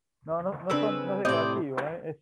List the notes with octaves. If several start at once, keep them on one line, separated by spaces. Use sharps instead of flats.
C#3 C4 D4 B4 E6
A2 C3 C4 D5 D#5 D6 D#6 G6